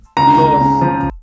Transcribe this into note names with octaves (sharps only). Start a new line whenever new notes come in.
C#2 A#5
C#2
C#3
F3